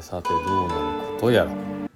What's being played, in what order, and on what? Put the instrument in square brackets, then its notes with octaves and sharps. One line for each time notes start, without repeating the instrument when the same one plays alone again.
[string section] G2 D3 G3 A#3 D4 [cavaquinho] B4
[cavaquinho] B4
A4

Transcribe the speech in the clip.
さてどうなることやら。